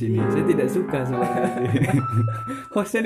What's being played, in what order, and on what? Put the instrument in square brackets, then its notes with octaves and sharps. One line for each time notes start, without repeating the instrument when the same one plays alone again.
[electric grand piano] G3 G#3 A#3 C4 G4 G#4
C#2
F#4 D5 D#5 F#5 G5
E6